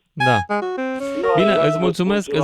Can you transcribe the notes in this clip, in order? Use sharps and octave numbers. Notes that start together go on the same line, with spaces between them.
G#5
G#3
F#4
C4
C#4
A#4
E5